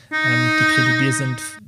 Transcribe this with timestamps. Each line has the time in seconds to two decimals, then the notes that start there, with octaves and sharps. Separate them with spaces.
0.13 D#4